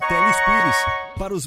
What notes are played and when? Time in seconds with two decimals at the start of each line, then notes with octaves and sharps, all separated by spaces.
0.01 C#5 D#5 F#5 A#5 C#6